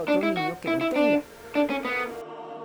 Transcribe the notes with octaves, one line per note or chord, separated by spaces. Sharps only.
D4
E4
F#4
E4
E4
D4
D4
C#4
B3